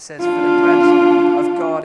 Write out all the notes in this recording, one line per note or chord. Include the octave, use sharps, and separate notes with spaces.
D4 F4